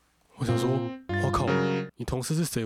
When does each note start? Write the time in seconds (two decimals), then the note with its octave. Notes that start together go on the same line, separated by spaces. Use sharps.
0.49 A#2 C4 F4 F5
1.09 G2 F4 A6
1.47 C#3 F#3 A#4